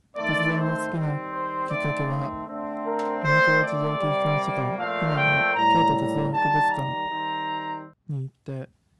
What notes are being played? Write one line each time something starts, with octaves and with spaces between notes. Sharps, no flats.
D#3 A3 C4 D5
C5
D#3 G3 C4
C5
D#3 A3 C4 D5
D3 A3 C4
A#4
A#2 A3 C4 C5
D5
C3 G3 A#3
A#2 F3 A3 C4 F5
G5
A2 G3 A#3 A#5
A#5
D#3 G3 A#3 A5
A#5
D#3 G3 C4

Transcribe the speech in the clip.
鉄道の好きなきっかけは、海高地上機機関車館、今の京都鉄道博物館に行って、